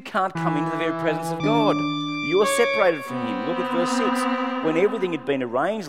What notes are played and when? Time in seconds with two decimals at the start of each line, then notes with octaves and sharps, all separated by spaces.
0.35 E3
1.40 D#3 D4 D6
2.43 C#5
3.08 B3 C4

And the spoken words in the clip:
can't come into the very presence of God. You are separated from Him. Look at verse 6. When everything had been arranged